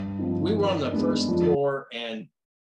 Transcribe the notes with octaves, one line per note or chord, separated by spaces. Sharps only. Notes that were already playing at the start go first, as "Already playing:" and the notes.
Already playing: G2
F3 C4 D#4
D#3
G#3 B3 D4
F2